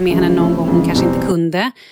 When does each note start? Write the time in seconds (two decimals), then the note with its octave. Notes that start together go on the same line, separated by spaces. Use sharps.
0.10 F#2 C#3 E3 G#3
0.38 C3 F3 A3 C#4 E4
0.67 F2 C#3 E3 G#3
0.94 E2 B2 G3 C4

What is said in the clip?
med henne någon gång hon kanske inte kunde.